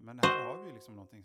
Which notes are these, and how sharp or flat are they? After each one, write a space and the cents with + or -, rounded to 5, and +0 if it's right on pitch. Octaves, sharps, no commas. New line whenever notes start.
F#4 +0 C5 +0 D#5 -10